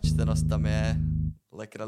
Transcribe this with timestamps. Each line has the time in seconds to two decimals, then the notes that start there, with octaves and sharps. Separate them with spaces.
0.04 G#1 D#2